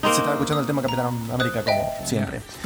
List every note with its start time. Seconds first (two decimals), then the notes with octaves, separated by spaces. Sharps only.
0.03 A#3 C4 D#4
0.53 D#6
0.88 A#5
1.40 C5 D#6 F#6
1.67 D#5 E5 G5